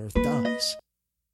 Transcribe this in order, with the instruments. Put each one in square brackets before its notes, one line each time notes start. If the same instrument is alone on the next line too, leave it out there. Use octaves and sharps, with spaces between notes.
[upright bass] A#3 [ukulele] B4
[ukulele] D#5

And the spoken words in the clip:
Earth dies.